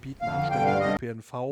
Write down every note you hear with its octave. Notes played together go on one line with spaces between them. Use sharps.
F2 D3 F3 F5
G2 D3 G3 G5
F5
D3 G3 D#5